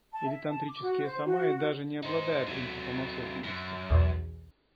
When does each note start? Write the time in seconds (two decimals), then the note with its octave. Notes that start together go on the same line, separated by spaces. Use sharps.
0.12 A5
0.26 E5
0.49 A5
0.67 D6
0.82 F#4
1.04 C5
1.24 F#4
1.56 F#4
2.03 D#4 C5
2.47 C3 F#3
3.44 F#2
3.90 B1 E2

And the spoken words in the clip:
или тантрические самаи, даже не обладая принципом осознанности.